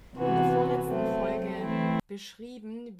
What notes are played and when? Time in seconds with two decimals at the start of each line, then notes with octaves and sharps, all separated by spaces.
0.15 C3 E3 B3 F#4
0.87 F#3 A3 C4
1.59 E3 A3 C4 E4